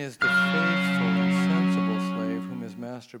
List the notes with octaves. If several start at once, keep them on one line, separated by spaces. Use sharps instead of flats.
F#3 C#4 F5 F6